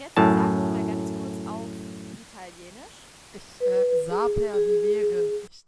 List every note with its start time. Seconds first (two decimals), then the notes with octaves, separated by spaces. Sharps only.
0.17 F#2 A2 A5
3.60 B4
4.11 G#4
4.54 G#4